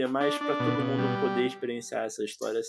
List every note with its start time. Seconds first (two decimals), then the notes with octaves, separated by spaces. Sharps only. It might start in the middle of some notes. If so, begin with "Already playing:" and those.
0.21 D4
0.41 D4
0.60 B2
0.79 B2
0.98 G3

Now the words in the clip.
É mais para todo mundo poder experienciar essa história.